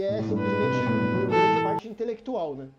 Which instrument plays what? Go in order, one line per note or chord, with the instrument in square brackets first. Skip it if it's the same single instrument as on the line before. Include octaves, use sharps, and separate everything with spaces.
[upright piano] A2
A2
G2
[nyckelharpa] B4
[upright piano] C3
B2
A2
G2
F#3
[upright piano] E3 [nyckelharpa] A4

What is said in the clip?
é simplesmente, em grande parte, intelectual, né?